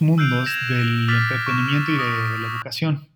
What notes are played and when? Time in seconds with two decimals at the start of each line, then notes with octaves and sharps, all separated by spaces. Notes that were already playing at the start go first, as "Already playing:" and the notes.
0.18 E6 F#6 G6 C7 D7 F7
0.46 G6 G#6 A#6 E7 F7
0.79 A#6
1.08 D6 F6 A6 B6 F7
1.46 C#6 E7
1.99 D#6 A#6